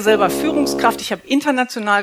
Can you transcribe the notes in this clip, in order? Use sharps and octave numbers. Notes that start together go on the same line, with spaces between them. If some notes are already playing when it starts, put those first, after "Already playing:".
C#2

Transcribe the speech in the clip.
selber Führungskraft, ich habe international